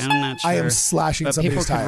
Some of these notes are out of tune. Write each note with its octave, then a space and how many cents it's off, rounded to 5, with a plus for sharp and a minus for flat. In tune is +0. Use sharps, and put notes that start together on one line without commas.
A5 -45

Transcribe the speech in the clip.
I'm not sure. I am slashing but somebody's people tires.